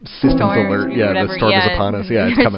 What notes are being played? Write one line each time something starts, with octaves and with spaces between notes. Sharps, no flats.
E3 C4 C#4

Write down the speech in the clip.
systems Storm alert. Yeah, whatever, the storm is upon us. Yeah, it's coming.